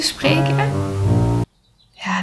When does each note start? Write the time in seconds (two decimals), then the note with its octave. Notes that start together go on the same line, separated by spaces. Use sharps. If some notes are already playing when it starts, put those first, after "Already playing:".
0.22 C#3
0.70 G2
1.04 A#1